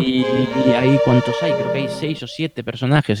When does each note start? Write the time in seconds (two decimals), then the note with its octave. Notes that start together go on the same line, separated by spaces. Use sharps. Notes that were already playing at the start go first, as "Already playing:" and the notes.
0.20 A#2 G#3 G#4 C5
0.51 A#4 D5
1.48 C3 F3 G#3